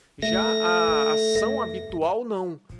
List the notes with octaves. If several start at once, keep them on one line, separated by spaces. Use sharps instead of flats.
A3 A#6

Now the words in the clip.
Já a ação habitual não.